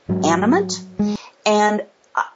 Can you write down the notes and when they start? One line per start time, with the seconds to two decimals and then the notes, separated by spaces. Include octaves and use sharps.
0.09 G#2 F#3
0.99 G#3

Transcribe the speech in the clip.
animate and